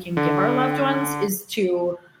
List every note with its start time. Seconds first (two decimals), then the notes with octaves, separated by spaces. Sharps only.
0.17 D3